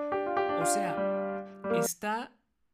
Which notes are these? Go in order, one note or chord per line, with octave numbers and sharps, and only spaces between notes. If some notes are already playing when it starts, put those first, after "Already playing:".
Already playing: D4
G4
F4
G4
D4
F4
G3
G3
A#3